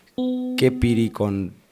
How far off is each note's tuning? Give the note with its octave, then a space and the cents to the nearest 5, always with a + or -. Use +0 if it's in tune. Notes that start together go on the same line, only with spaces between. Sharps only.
B3 +35